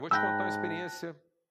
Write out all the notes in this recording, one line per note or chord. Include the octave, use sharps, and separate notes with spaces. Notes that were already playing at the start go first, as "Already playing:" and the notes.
G#2 G5 A5 B5 E6 F#6 A#6